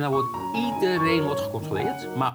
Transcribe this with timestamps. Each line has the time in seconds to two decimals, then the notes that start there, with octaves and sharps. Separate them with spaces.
0.13 A#2 C#6
0.34 F#3 C#4 A#5
0.54 C#3 G#5
0.63 A#5
0.72 F#3 D#4 G#5
0.96 F#2 C#6
1.06 A#4
1.17 F#3 C#5
1.20 C#4
1.28 C#5
1.38 G#2
1.58 D#3 A#3 D#4
1.75 G#5
1.79 C#3 F#5
2.01 F#3 A#3 D#4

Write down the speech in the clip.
dan wordt iedereen wordt gecontroleerd, maar